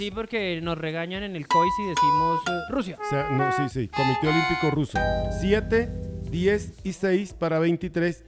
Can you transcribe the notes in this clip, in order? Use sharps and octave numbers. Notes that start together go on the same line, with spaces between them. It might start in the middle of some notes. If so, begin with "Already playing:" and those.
B5
B4
F5
G#4
F#4
G#4 A5
F4 F#5
G#1 E2 G2 B2 G#3 G4 B4 G5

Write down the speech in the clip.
Sí, porque nos regañan en el COI si decimos eh, Rusia. O sea, no, sí, sí, Comité Olímpico Ruso. 7, 10 y 6 para 23.